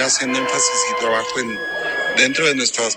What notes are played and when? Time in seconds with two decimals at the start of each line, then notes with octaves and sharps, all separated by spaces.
0.24 B4 C6
1.49 G#6